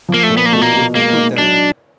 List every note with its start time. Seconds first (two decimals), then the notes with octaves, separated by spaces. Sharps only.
0.09 F3
0.14 A#3
0.23 A3
0.30 A#2
0.37 B3
0.46 A#3
0.52 B2 A3
0.61 A#3
0.73 B2
0.95 G#3 A#3
1.17 D#4
1.38 F#3 D4